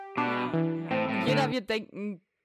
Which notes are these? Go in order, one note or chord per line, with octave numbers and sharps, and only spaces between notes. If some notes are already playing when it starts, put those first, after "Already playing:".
Already playing: G4
B2 D4
E3
A2 C4
A2
A2 D3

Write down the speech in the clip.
Ja, ja. Und jeder wird denken,